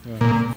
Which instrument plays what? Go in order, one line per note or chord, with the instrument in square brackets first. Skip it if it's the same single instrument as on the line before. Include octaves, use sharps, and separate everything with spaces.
[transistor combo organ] A#2